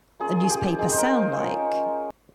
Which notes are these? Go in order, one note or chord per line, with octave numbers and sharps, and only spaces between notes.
A#3 C#4 F4 G#4
G#4
G4
G#3 C4 D#4 G#4
C5
A#4
C5
G#3 C#4 F4 C#5